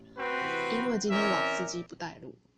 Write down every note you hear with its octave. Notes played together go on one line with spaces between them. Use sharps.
C4 F#4 B4
C4 C#4 A#4 D5 E5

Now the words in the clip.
因为今天老司机不带路，